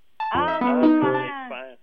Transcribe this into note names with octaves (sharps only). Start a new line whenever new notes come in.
A5
F2
E5
B3
D#4
C3
A5